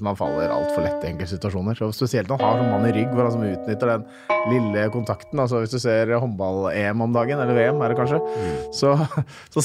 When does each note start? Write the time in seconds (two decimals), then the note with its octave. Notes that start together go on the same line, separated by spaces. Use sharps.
0.24 D4
2.40 C4 B4 D5 D#5 F#5
4.30 F4 D#5 G#5 C6
7.15 A3 F#4 A4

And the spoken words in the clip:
som han faller altfor lett i enkelte situasjoner. Og spesielt når han har sånn mann i rygg hvor han som utnytter den lille kontakten. altså Hvis du ser håndball-EM om dagen, eller VM er det kanskje, mm. så, så,